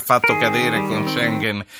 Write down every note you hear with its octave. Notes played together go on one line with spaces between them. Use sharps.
A#4
D#3 G#4
C4
D#3
G3
D#3
C4
D#3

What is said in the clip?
fatto cadere con Schengen